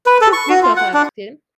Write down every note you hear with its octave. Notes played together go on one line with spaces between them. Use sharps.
B4
A4
C#6
F#4
F4
F#5
D4